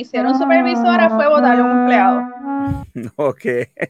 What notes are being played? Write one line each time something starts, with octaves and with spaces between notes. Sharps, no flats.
B3
C4
C#4
C4
B3
A#3
A#3
A3
A3
B3
C#4